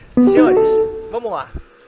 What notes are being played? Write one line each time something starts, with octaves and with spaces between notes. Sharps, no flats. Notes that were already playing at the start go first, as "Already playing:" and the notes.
B3
G4
D#4
F#4
A4